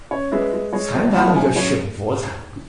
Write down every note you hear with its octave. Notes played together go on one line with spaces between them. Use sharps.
C#4 C#5
G#3 B4 E5
G#3
G#3 C#5
G#1
E3 F#5 B5
F#2 E5 G#5
F#2 C#5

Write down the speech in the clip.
禅堂里叫选佛场。